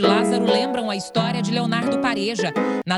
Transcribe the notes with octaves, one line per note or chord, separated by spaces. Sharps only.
G3 A3 A#3 E4 G#4 A4
B4 C#5 F#5 A5
E3 G3
B2 C#4
A4
G#3 B3 C4 D#4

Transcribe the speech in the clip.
Lázaro lembram a história de Leonardo Pareja. Na